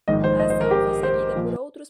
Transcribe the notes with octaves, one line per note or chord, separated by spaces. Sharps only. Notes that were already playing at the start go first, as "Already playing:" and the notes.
A#1 G#2 D#3 D#5
C5
D#5
C5
A#4
G4
C5
A#2 F3